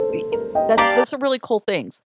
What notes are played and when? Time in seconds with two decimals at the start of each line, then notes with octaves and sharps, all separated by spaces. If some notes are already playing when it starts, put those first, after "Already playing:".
Already playing: A4 C5
0.11 A4
0.32 A#4
0.55 D#5 G5
0.77 G4 D5 F5 A5 A#5 D6